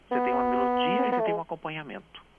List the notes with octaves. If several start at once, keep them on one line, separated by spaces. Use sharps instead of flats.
B3
B3
A3
G#3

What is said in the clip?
Você tem uma melodia e você tem um acompanhamento.